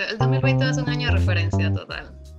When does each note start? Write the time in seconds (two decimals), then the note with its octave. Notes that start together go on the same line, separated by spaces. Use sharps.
0.20 C3
0.43 C3
0.65 D3
0.87 D3
1.09 F2
1.27 G#2
1.31 G2
1.53 G2